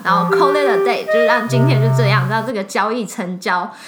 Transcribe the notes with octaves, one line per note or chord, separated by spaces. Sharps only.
F3
G4
D#5
C3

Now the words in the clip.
然后 call it a day，就是让今天就这样，让这个交易成交。